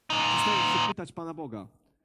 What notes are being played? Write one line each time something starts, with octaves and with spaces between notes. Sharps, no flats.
A#2 D#4